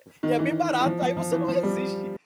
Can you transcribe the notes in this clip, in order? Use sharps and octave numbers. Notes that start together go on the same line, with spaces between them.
D#3
E3
E3
F3
F3
F3
E3
F3
G3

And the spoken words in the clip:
E é bem barato, aí você não resiste.